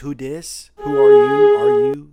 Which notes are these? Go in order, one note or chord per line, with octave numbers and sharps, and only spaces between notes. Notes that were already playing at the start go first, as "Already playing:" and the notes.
G#4